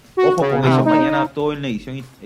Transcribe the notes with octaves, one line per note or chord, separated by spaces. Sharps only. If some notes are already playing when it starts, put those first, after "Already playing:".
F#4
C#3
C3
D#4